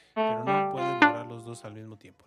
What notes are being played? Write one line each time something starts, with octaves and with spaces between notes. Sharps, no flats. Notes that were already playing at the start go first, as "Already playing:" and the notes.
A3
G3
F4
D4